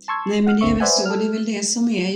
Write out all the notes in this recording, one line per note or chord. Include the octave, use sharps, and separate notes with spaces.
A5 C6 C#6 E6 G#6
F#5 F6
G#1 D2 D3 C4 E5 C#6
B4 C5 D5 E5 F#5 G#5
A4 F6